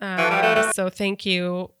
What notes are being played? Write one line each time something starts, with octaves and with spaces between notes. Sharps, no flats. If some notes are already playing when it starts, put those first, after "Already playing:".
E3 F#4
A4
G3 G4
A3 F#4
A3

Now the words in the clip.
Uh, so thank you.